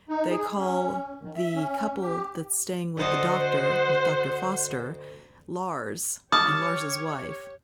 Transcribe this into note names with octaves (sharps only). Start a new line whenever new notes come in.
D#4
G#4
C#4
D#3
E5
C#4
G4
D2 A4 C5 D#5 F#5
G4 C#5 A5 D6 D#6 F6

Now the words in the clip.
they call the couple that's staying with the doctor, with Dr. Foster, Lars and Lars's wife.